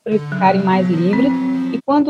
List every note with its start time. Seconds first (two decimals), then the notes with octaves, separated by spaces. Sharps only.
0.11 D3
0.32 C#3 F#3
0.46 B2
0.59 C#3
0.72 F#3 B3
0.93 F3
1.13 E3 C4
1.34 F#3
1.54 F3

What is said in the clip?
para eles ficarem mais livres. E quando